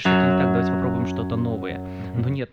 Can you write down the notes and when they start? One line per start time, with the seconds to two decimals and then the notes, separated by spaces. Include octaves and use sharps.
0.05 F#2 F#3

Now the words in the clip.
что-то не так, давайте попробуем что-то новое. Но нет,